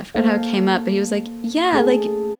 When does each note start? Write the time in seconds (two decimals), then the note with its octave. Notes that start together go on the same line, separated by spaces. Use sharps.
0.15 A#3 A4 C5 F5
1.73 A3 C#4 G#4 A4